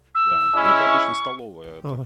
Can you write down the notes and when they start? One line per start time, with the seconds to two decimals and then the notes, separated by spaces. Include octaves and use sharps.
0.15 E6
0.54 G#3 C#4 E4
0.86 C#6